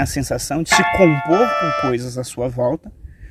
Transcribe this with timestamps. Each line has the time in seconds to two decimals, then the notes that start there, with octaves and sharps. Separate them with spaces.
0.72 F5 A5 C#6
1.31 D5 E5